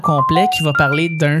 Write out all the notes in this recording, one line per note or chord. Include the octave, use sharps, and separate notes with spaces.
D6
C6
F#5
F7
F6
D7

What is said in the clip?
complet qui va parler d'un